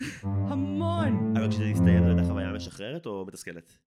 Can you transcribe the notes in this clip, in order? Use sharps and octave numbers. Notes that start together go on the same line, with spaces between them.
G2
G2
A2
G#2
F2